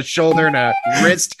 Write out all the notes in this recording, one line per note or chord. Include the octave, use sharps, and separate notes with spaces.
G#5
G#5
G#5
G5
F5